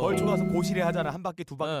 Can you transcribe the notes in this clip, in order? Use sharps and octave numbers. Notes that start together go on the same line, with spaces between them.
E3 G3 A3 F#4 E5 C7